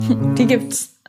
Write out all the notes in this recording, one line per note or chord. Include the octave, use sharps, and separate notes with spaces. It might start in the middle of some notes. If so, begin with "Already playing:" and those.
Already playing: A2
C#3